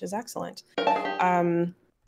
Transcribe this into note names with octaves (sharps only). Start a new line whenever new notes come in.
A#4
A5
G#4
G4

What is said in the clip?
is excellent. Um,